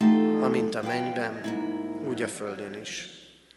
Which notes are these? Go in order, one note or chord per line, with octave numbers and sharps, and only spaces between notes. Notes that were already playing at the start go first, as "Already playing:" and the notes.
E2 A3 D#4 F4 G4 A4
F4 B4 G5
G#2 A#3 E4